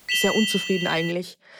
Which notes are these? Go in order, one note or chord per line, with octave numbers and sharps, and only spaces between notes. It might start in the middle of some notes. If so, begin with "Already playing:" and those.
B6 E7 F7 G7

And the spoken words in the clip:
sehr unzufrieden eigentlich.